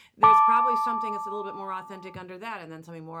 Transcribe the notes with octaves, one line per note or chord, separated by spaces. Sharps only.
A5 D6